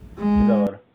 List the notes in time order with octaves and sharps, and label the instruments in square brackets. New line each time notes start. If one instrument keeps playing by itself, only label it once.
[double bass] G#3